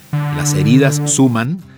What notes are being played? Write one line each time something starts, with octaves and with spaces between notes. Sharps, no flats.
D3